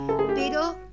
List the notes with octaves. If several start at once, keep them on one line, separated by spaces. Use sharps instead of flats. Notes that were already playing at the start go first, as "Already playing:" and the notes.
Already playing: C#3
F#2 A4
G#4
A3 G4
F#4